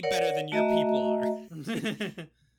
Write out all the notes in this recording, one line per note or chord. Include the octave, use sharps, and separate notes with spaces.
A#4 C#5 D5 F#5
A3 F#4 D#5 E5 A#5